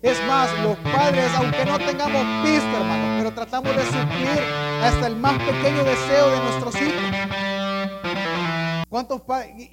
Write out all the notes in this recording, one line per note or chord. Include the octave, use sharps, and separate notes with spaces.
E3
D3
F3
F3
E3
D3
D3
G3
F3
A2
A2
A#2
D3
E3
F3
E3
D3
C3
A#2
C3
C3
C3
G3
F3
G3
G3
G3
F3
G3
E3
F3
E3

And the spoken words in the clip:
Es más, los padres, aunque no tengamos pisto, hermano, pero tratamos de suplir hasta el más pequeño deseo de nuestros hijos. ¿Cuántos padres?